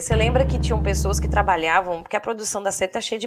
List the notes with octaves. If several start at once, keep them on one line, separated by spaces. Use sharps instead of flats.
C#2 C3 D#3 F3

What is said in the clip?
Você lembra que tinham pessoas que trabalhavam, porque a produção da série tá cheia de